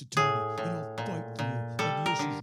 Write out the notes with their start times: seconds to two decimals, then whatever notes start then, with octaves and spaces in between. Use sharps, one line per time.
0.17 A2 G#4
0.58 A2
0.98 A#2
1.39 A#2
1.79 G3 A4
2.06 A#4
2.19 D3